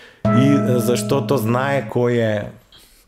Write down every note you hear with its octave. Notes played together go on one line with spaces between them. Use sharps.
A#2 G#3 E5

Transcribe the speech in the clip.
и заштото знае кој е